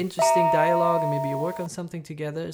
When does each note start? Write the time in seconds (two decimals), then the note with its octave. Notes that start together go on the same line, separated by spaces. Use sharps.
0.19 E5 A#5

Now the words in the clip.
interesting dialogue, and maybe you work on something together.